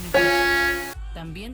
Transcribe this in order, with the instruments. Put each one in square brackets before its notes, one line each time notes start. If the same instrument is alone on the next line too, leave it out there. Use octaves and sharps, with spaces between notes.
[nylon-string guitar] C#3 F4 [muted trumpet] C#4 [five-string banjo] C#5 G#5